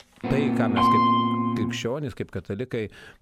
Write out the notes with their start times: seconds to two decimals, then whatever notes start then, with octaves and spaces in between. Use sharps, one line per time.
0.24 A#2 B3 C4
0.78 C6